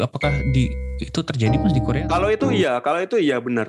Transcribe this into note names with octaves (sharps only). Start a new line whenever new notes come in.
C2 B4 C7 C#7
C#2 A2 D4 D#4 D#5 G5
A2 F#3 C#4 D4 E4 G#4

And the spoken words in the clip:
Apakah di itu terjadi mas di Korea? Kalau itu iya, kalau itu iya benar.